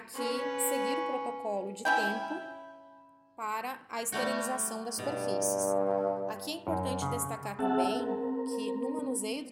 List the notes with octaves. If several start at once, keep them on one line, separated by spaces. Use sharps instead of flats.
C#4 B4
C#4 E4 G5
G3 A3 F#4
G2 B2
F#2
C#3
C4 G#4 E5 F#5 A5
C4 A#4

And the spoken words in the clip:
que seguir o protocolo de tempo para a esterilização das superfícies. Aqui é importante destacar também que no manuseio do